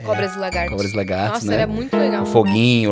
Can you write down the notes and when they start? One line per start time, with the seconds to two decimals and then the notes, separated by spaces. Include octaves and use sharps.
0.13 F#5 G#5 D#6
0.52 C#2 C#7 D7
0.81 C#7 D7
1.52 G#1
1.93 G#3 F4 A4 A#4 E5
2.44 G3 A#5 E7